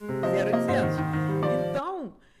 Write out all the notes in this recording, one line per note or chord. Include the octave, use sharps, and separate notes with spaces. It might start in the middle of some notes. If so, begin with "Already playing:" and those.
Already playing: G#3
C3
F3 D#5
F3
A#3 D#5
G#2 C5
D#3
D#3
D#3
G3
F3 D5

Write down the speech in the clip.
0800. Então,